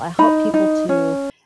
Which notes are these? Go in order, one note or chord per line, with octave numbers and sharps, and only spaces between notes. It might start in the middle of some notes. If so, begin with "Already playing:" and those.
D#4 B5
D#4
C#4